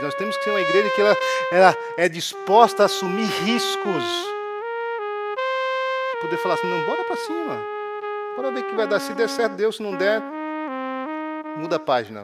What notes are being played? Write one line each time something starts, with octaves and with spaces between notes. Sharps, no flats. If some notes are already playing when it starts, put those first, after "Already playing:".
Already playing: C#5
C5
C5
A#4
G4
G4
F4
G#4
A#4
G#4
C5
A#4
G#4
G#4
G4
C#4
C#4
C#4
D#4
C4
D#4
D#4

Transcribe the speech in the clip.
Nós temos que ser uma igreja que ela, ela é disposta a assumir riscos. De poder falar assim, não, bora para cima. Bora ver o que vai dar. Se der certo, Deus. Se não der, muda a página.